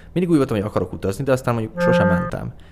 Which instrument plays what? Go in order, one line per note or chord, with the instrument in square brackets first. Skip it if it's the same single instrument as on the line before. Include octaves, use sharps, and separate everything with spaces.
[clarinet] F3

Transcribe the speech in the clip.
mindig úgy voltam, hogy akarok utazni, de aztán mondjuk sosem mentem.